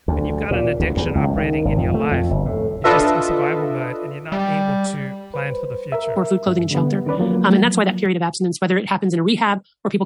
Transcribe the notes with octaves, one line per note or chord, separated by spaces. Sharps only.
D2
A#2
D2
E2
C#2
D#3
G#1
F2
A3
F2
G1
A2
D4 F4 A4 B4 D#5 E5
G3
B4 C5
A#4 E5
G2
D3 G3 B3
D#3 C#4 B4 D5
F3 F#3 A#3